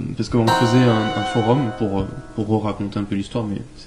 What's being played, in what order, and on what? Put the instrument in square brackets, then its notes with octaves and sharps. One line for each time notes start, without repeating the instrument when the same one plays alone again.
[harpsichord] C4 G5 [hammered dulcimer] D#4 E4 F#4 [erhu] F#5 [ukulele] A#5